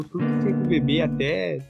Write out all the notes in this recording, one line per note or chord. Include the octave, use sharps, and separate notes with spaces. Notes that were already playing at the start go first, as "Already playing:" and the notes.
D3 A#3 B3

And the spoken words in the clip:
tudo que tinha que beber, até,